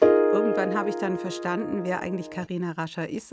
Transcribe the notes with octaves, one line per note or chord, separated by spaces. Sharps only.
D#4 F4 G#4 A#4 D#5